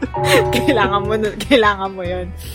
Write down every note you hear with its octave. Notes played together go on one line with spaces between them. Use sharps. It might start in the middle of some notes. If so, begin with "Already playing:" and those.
A#2 C#3 F#4 D5 G#5 A#5